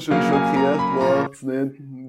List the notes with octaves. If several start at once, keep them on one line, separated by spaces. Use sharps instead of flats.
C#3 F#3 A#3 C#4 F5
G#5
A#5
B5
A#2 F3 A#3 A#5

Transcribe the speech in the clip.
schon schockiert worden?